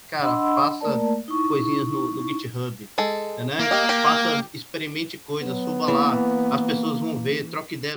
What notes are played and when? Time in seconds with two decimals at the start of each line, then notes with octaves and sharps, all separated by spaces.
0.22 D4 D#5 F#5 B5 C6 E6
0.81 A3 A#3 A#4 D5 A5
1.28 D#4 E4 C#6
2.98 G#3 A4
3.59 A#3
3.71 G4 D#5
3.89 G4
5.41 F#3 B3
5.88 E3 A#3